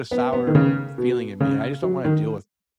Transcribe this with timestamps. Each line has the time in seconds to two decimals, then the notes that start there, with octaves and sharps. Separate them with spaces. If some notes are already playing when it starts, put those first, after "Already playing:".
0.11 B3
0.33 B3
0.47 D#3
0.55 C#3
0.98 B2
1.40 C#3
1.83 F#3
2.05 D#3